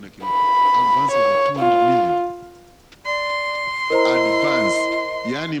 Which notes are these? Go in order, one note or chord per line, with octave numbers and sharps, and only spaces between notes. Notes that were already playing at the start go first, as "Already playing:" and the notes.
B5
C#5
F4
D5 C6
E4 A#4 C5 D#5 A#5